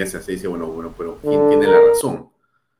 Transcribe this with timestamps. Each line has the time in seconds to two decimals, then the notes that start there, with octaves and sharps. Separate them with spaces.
1.25 D3
1.65 A#4